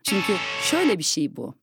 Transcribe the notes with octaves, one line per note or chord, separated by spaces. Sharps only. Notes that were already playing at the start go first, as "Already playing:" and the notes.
C#4 A4